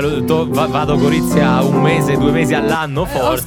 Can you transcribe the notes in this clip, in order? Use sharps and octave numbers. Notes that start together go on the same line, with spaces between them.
B2 B3 F4 A4
B2 G3 C4 G4
F3 B3 F4
F3 A3 D4
D3 G3 C4 F4
B2 G3 D4 G4
B2 A3 E4 A4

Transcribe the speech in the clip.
Vado a Gorizia un mese, due mesi all'anno, Eh, ho forse.